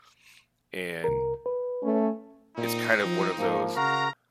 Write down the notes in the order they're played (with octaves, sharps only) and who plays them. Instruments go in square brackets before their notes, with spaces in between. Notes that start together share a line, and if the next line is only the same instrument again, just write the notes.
[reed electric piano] C2 A#4
B4
[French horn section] A3 C#4
[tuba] A#2 [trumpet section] C4 D#4
[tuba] F3
[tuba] G#2 [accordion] F3 A#3
[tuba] C#3 [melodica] F#4 A#4 [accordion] F5 [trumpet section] A#5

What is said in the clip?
And it's kind of one of those,